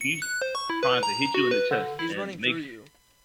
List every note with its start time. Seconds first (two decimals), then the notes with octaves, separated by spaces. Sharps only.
0.01 C#7
0.22 F#6
0.42 C5
0.55 C#6
0.70 E4
0.83 B4
1.03 A#5
1.34 F#4
1.51 B4
1.71 D3
1.99 E4